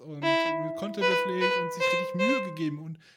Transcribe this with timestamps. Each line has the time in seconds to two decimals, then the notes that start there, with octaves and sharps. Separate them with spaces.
0.23 E4
1.02 B4
1.41 B4
1.81 C5
2.19 C5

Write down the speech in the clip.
und mit Konto bepflegt und sich richtig Mühe gegeben und